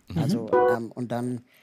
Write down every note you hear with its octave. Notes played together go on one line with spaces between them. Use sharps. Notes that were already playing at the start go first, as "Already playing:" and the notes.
F#4 B4